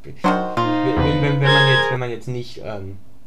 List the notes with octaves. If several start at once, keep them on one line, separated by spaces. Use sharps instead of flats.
D#3 F#3 D4 F#4 C5
A#2 D#4 F4 C5
E2 C3 B4
G#4 A#4 C5 G#6